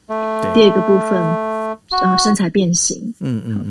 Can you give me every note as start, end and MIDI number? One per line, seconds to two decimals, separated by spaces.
0.10 1.72 57
1.92 2.32 66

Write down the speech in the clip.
对。第二个部分呃身材变形，嗯嗯。